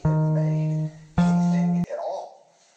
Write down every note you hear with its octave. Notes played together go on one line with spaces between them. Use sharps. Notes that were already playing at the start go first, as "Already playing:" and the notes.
D#3
F3